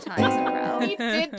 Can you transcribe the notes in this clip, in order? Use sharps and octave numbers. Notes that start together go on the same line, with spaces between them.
B3 C4 D#4 F#4